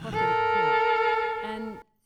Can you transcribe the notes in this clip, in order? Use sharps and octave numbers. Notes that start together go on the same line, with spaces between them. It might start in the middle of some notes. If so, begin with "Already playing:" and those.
A4 A#4